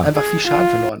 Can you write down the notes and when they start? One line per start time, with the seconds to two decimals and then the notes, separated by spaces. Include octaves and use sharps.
0.15 G#4
0.47 F4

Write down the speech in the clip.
einfach viel Schaden verloren.